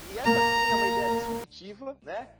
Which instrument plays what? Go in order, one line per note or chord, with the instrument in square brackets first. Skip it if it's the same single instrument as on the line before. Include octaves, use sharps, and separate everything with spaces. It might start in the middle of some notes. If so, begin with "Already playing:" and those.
[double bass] A#3 [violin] A#5
[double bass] A#3